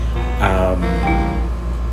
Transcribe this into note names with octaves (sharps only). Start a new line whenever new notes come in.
A#2 B3
E3 A#3
C#2 G2 E4 G5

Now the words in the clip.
um,